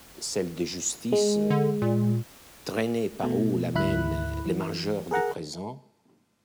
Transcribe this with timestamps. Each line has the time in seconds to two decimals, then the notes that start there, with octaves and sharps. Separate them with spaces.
1.12 G#3
1.50 D3
1.82 A#2
3.23 B2 A3
3.75 D2 G#2 E4 B5 F#6
4.46 E3
5.11 G#4 A#4 F#5 A#5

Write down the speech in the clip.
celle de justice, traînée par où l'amènent les mangeurs de présents,